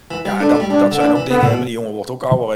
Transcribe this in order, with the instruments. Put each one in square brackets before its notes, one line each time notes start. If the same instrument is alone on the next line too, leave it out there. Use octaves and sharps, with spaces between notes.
[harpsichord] E3
G3
[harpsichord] A3 [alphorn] D4
[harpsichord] A3
G3
[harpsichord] G3 [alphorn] D4
[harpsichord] D3
[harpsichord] E3 [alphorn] D4
[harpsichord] E3
[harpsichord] D3 [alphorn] B3
[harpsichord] A2
B2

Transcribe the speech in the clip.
Ja, dat, dat zijn ook dingen, maar die jongen wordt ook ouder.